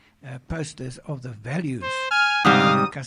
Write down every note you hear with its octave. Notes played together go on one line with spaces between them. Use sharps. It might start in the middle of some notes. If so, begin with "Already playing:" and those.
C5
G#5 F6
G#2 C3 G3 F5 D#6